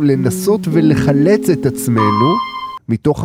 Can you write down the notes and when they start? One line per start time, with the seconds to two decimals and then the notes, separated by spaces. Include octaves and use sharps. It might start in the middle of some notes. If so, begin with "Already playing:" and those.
0.15 F#3
0.69 A3 C4 G#4
1.98 B5 C6 D6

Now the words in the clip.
לנסות ולחלץ את עצמנו מתוך